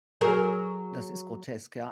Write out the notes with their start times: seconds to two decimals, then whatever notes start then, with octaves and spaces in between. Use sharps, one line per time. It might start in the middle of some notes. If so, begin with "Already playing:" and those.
0.21 F#3 G#4 A#4